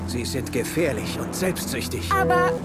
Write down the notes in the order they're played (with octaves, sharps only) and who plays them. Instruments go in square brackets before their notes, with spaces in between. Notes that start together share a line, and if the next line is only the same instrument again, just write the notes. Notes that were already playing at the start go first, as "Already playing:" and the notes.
[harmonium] E3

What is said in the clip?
Sie sind gefährlich und selbstsüchtig. Aber...